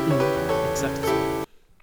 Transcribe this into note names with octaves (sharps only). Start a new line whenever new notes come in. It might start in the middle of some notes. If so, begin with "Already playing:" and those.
Already playing: C#3 E4 G4
C#5
G4 B4
E2
A4 C#5
C#3
A4
E4 G4